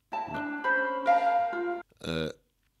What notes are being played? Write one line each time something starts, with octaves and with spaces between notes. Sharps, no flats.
E4 A5
D4
C#4 C5 B5
A#4 F5 A5
F4